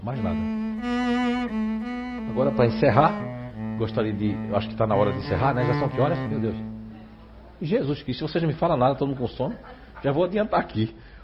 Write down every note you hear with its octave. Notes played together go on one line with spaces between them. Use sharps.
A3
B3
A3
B3
A3
G#3
B2
A2
A2
A2
C3
D3
D3
C3
A2